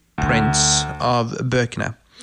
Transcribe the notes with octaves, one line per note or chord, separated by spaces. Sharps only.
D2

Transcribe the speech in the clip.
prints av bøkene,